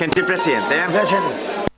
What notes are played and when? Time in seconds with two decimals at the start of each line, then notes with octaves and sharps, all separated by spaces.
0.18 F6
0.39 A#5
0.68 A#3
0.95 C5
1.09 B5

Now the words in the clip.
Gentil presidente. ¿eh? Gracias a ti